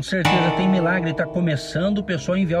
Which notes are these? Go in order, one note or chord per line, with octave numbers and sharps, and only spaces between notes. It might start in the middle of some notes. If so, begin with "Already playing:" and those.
C3 D#3 E3 A4 D5 F#5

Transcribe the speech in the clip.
certeza tem milagre, está começando o pessoal a enviar